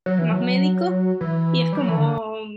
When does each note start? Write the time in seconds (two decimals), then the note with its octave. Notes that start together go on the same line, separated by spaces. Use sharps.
0.06 F#3
0.19 E3
0.32 F#3
1.21 E3
1.73 G3
1.81 F#3
1.89 E3
1.97 D3